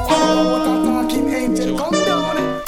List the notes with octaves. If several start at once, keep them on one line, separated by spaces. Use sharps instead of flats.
D#4
D5